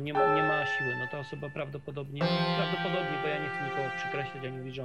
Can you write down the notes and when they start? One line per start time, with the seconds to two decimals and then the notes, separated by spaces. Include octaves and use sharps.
0.15 G#4 C#5 G5 A5 E6
2.21 E3 F3 G4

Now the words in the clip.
nie ma, nie ma siły. No ta osoba prawdopodobnie, prawdopodobnie, bo ja nie chcę nikogo przekreślić ani mówić, że